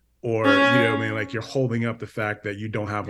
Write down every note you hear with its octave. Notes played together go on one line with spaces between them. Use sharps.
C#4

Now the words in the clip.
or you know I mean like you're holding up the fact that you don't have